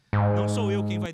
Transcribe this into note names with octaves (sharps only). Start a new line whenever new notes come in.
G#2